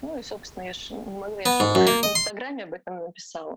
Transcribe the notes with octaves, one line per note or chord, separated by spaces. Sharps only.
B3
G#2
F#2
A#3
D#5
C6